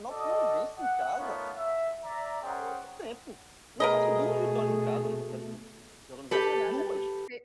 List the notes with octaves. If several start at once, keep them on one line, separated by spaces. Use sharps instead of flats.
F#4 A4 D5 D#5
F#5
A3 B3 D#4 F4 A#4 C#5
E5
D5 E5 A#5
C#4 G#4 C5 F#5 G5
B2 A3 G#4 A#4 B4 D#5
G4 A4 B4